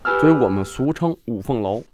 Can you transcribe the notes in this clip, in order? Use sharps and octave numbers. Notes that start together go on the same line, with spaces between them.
G4 B4 G#5 E6 F6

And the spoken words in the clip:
所以我们俗称五凤楼。